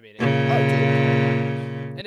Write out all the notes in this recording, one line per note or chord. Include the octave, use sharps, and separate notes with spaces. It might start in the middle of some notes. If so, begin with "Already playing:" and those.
A#2 C#3